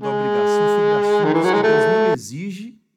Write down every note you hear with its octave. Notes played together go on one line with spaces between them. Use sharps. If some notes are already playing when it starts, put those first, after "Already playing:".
G#3
D#3
E3
F#3
G#3
A3